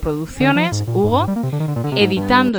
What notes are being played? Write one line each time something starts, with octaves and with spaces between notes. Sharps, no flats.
D3
F3
G#2
A#2
G#2
G2
G#2
G3
A#3
C3
D3
D#3
D3
A#2
D3
C3
G#2
G2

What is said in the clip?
producciones, Hugo, editando